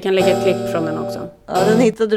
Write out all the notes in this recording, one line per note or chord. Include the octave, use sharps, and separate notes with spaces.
A#2 G3 F#4 G5
C2 F3 A3 B3 F#4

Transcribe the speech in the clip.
kan lägga ett klipp från den också. Ja, den hittade